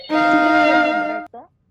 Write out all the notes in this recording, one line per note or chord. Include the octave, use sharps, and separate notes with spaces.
D#4 F5